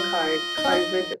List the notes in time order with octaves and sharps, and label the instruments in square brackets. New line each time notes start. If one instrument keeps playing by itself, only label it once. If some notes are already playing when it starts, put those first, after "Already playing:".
Already playing: [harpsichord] F4 [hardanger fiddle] D#5
[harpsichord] D#4
C#4
D#4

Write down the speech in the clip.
code COVID